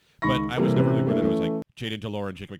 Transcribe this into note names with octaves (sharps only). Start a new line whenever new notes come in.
C#2 D#3 B5 C#6 A#6
C3 E3 G3 A#3 A4
C3 E3 C#4 B4
G3 A3 A#3 D4 E4
E3 A3 C#4